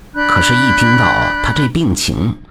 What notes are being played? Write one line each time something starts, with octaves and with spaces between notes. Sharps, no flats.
D4 B5 F#6 G6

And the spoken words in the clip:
可是，一听到他这病情，